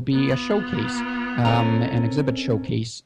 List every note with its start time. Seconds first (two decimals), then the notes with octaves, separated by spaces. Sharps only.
0.12 B3 F4
1.45 C4 C#4 A4 A#4 D#5 A#5